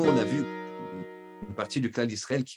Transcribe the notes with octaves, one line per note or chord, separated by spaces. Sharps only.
F#3 D#4 A#4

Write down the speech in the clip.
on a vu une partie du clan d'Israël qui